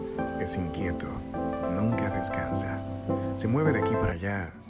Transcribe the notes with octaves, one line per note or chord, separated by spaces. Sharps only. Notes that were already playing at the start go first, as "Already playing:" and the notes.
Already playing: E2 E3 A3 C4 G4 A4
E2 E3 A3 C4 D5 G5
E2 E3 A3 C4
E2 E3 A3 C4 D5 G5
D5
C5 E5
G2 E3 C4 E5 A5
D5 G5
C5 E5
G2 E3 C4
G2 E3 C4
G2 E3 C4 A4
C5
A4
C5 E5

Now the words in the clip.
Es inquieto, nunca descansa. Se mueve de aquí para allá,